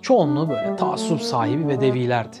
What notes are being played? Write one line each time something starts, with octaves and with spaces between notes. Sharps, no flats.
D4
E5
G3
F#3
A3
A#3
D4
D3
G#3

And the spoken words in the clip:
Çoğunluğu böyle taassup sahibi ve devilerdi.